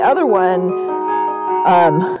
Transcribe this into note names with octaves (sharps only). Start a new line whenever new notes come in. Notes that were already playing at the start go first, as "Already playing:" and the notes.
Already playing: F#4 B4
G#3
B3
G#3
D#5
D#4
G#4
D#4
F#4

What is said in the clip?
other one, um,